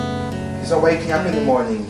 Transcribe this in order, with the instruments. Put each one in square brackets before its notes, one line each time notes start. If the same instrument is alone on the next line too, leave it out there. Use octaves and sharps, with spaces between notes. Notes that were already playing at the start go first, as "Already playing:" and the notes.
Already playing: [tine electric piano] F#2 C#3 A3 [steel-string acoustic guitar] B3
[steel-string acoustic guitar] F#3
E3
F#3
A3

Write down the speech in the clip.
he's not waking up in the morning.